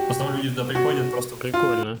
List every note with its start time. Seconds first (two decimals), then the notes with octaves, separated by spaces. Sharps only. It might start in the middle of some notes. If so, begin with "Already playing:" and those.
Already playing: F#4 G4
0.75 F#4
1.54 F4